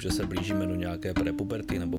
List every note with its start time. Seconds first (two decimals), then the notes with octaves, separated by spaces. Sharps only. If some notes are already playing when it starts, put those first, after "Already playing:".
0.10 D#4
0.23 E4
0.37 E4
0.50 D#4
1.16 D4
1.69 C4